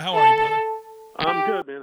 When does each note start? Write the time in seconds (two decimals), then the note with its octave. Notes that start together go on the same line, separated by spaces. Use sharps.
0.15 A4
1.26 G4